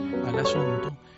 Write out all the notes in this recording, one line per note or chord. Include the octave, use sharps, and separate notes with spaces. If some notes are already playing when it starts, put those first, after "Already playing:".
Already playing: G2 C#4
F#3 B3
G2 A4
C#5
F#3 B3 B4